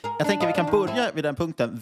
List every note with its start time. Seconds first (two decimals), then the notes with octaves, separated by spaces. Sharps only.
0.04 G#4 A#4
0.24 D4
0.40 F4 B4 D#5
0.55 D4
0.67 D#3
0.87 C4 E4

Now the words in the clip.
jag tänker vi kan börja vid den punkten.